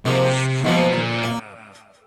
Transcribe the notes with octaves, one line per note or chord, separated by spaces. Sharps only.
G#2 C3 F3 A#3
G#2 B2 F3 A#3
A#2
A#3